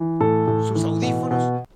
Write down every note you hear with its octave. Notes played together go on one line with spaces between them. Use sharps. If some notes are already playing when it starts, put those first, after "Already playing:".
Already playing: E3
A2 A4
A2
E3
B2
B2